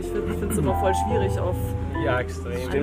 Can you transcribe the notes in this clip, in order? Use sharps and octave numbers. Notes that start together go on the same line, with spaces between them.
F4
F5 G5 B5
G5 A5
F#2 A2 F3 B4 G#5
A#2 C#3 E4 B5 A6